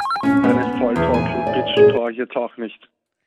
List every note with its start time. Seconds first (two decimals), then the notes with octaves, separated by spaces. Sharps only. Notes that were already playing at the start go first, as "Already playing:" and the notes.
0.23 C#4
0.44 B3
0.96 E2
1.14 G#5
1.47 D5
1.77 G#4